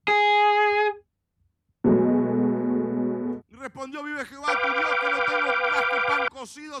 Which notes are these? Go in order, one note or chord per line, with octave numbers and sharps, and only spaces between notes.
G#4
B2 F#3 G#3 A3
B4 F5 G5 D6